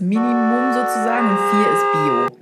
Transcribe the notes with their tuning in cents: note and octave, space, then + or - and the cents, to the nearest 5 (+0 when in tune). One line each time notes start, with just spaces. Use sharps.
F#4 +0 A4 +0 D5 +0
G#4 -40 C5 +0 A#5 +0